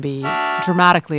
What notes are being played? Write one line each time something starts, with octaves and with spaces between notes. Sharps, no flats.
D4 F#4 E5 A5 F6